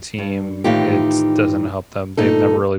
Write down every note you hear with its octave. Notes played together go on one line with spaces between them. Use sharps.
G2
A2 D#3 E3 D#4 F4 G4
D2 A#2 D#4 A4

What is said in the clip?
team, it doesn't help them. They've never really